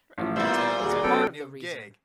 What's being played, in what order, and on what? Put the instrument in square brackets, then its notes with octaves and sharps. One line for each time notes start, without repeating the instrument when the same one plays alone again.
[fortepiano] A1 F3
[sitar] A#2 G3 [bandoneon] B3 C5 E6 [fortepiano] E4
[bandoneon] D#2 [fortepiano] F#4 G#4
[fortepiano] F#3 B3 C#4 [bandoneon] A4 G5